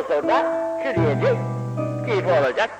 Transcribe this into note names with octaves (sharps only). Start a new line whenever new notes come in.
E4
A5
B2 G3 G#3 B3 G4
B5 D6 E6 C#7
B3 D4 D#4 D5 D#5
B3 G4 G#4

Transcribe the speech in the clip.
olsa orada çürüyecek, keyfi olacak,